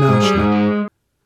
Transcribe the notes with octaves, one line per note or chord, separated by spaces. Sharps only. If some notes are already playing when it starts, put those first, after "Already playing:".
Already playing: G#4
G#2
G3
G#2
G#3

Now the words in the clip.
našla.